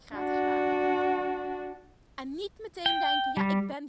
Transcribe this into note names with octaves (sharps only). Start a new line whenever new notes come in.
D4 F#4
G5
G3